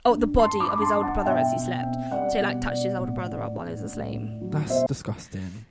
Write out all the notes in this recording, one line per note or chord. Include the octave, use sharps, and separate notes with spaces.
G2
G2 A5 C6
B5 D6
G2
A5 C6
G2
F#5 A5
B2 E5 G5
B2
C4
G3 D5 F#5
B2
B2
A2
A2
A2
A2
A2
F#3
B2 C5 E5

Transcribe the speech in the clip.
Oh, the body of his older brother as he slept. So he like touched his older brother up while he was asleep. That's disgusting.